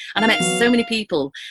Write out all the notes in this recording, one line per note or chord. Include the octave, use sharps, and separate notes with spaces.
D#3 F5
F#3 B3 F#4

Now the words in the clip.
and i met so many people